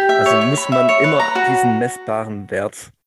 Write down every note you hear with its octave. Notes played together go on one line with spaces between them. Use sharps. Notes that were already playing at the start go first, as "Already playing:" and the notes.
Already playing: G4
E5
C#5
C#5
B5
E5
C#5
B4
A#5
F#4